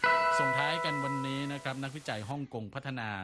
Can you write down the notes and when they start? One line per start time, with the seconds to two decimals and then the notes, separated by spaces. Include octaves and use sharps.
0.04 B4 E5